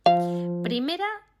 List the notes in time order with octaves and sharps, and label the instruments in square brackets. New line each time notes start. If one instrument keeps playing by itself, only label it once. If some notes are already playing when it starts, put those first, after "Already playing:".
[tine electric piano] F3 [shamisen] F5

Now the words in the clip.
Primera,